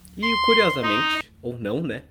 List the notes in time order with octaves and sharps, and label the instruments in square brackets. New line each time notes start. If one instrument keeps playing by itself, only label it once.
[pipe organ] C6
D#4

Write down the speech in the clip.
E curiosamente, ou não, né?